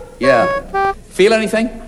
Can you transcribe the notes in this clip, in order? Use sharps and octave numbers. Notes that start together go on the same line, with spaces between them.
C#5
G4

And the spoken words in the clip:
Yeah. Feel anything?